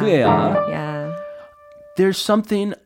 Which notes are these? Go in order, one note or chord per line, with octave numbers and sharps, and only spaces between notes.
G#2 D3 E3 A#5 D6
D5 D6